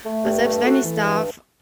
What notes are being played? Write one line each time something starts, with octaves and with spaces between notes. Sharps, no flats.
A3
G2
A3
A3 F#4
E3
G2